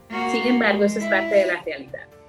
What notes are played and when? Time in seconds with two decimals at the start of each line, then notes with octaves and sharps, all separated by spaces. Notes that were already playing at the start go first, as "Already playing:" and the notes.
0.11 A#3 F#4
0.61 G#3
1.00 E4